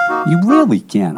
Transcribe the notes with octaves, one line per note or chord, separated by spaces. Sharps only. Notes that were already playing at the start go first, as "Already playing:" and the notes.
Already playing: F5
A#3 D#4 F#4
A#3 D#4 F#4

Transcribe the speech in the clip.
You really can't.